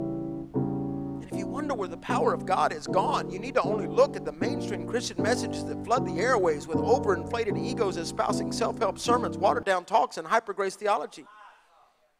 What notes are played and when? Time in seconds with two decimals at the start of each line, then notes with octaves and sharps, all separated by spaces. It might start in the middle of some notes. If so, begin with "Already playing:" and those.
Already playing: C#3 E3 G3 C#4 E4
0.54 E2 C#3 G3 C#4
1.31 B2 F#3 C#4 E4
2.09 C#3 G3 B3
2.86 D3 F#3 A#3 E4
3.64 D3 G3 C#4 E4
4.41 A#2 F#3 A#3 D4
5.18 G2 D3 G3 B3 D4
5.96 E2 C#3 F#3
6.73 F#2 D3 A#3 D4
7.50 E2 C#3 G3 A#3
8.28 E2 C#3 G3 B3 E4
9.05 G2 E3 A#3 D4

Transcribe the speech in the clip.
And if you wonder where the power of God is gone, you need to only look at the mainstream Christian messages that flood the airways with overinflated egos espousing self help sermons, watered down talks, and hyper grace theology.